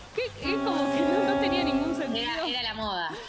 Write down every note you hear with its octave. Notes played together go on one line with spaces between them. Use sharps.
C3 C#4